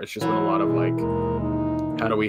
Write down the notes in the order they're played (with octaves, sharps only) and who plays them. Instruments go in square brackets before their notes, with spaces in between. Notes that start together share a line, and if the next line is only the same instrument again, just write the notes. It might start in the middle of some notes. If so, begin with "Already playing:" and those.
[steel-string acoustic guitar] E3 [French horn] F#3
[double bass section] B2 [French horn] G#3
[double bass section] D#2 B2 G#3 [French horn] A#4
[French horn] D#4
[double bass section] D#2 D3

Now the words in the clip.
it's just been a lot of like, how do we